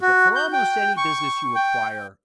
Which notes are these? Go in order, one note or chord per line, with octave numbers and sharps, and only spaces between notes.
F#4
G6
G5
C#6
G5